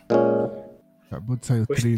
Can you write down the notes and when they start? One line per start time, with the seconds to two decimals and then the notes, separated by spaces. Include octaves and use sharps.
0.10 A#2 G#3 C#4